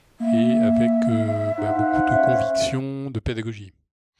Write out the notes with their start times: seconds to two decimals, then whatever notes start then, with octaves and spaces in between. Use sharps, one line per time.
0.20 A#3 E5
1.58 D#4 C5 F5 F#5
2.11 C#4 E5